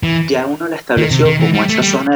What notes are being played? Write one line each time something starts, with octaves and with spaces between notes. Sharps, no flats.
E3
D#3
C3
D#3
E3
G3
A3
G3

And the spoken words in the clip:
ya uno la estableció como esa zona